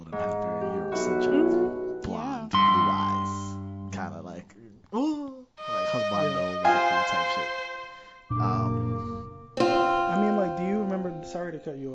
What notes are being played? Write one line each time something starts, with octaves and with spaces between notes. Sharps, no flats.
G#2
G4
B1 E4 F#4
G2 C6
D#5
F4 C5 G#5
F#1 A#2 A#3 D4 D6
C4 F4